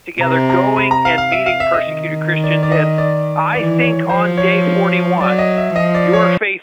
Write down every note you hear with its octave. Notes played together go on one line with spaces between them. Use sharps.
C3 A#5
A#5
B5
A#5
F5
F5
E5
F5
E5
D#5
D#3
D5
D5
D#5
D5
E3 D5
C#5
F3 C5
C#5
F#3 D5
D#5
E5
F3 D#5
D5
C#5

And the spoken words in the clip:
together going and meeting persecuted Christians and I think on day 41 your faith